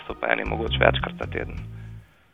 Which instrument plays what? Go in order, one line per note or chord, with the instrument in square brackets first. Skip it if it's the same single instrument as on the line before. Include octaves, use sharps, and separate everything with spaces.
[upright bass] D#4
D#2 D#3
C2
F3
F#1 E2
A1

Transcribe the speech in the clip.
so pa eni mogoče večkrat na teden.